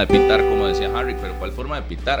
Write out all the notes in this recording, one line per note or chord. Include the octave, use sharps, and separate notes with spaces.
B3 G4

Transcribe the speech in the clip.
de pitar, como decía Harry, pero ¿cuál forma de pitar?